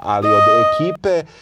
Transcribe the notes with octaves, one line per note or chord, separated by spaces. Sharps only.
D#5